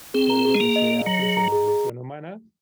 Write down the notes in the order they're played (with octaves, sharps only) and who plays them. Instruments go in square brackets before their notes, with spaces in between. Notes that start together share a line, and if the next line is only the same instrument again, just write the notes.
[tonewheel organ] C4 [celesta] G#4
[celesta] A#5
G#4
[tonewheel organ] G#3
[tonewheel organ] A#3 [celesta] G#4
[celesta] D#5
G#4
[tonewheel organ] F#3 [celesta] A#5
[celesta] G#4
A#5
G#4
G#4